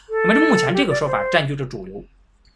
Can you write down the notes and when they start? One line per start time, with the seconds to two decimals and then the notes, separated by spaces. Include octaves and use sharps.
0.10 A4
0.69 F4
0.74 G4
0.90 D5
1.06 C5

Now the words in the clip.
那么这目前这个说法占据着主流。